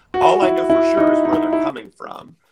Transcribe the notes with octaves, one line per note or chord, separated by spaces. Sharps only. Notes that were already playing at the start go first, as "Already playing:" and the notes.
F#4
E4
E4
D#4
D#4
E4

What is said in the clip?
all I know for sure is where they're coming from